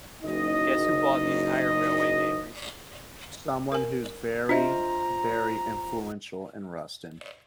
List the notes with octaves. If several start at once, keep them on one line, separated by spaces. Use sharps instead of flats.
F#1 D#4 D#5
A#4 G#5
D4 F4 C5 D#5 E5 A#5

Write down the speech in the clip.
Guess who bought the entire Railway name recently? Someone who's very, very influential in Ruston.